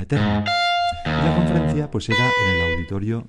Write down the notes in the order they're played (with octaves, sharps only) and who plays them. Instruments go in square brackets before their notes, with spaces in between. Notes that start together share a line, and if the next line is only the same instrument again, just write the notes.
[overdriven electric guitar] G#2
F5
D#2
B4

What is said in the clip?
eterna. Y la conferencia pues era en el auditorio